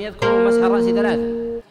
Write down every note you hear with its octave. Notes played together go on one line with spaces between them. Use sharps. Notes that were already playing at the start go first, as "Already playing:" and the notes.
A#3 A#4 C5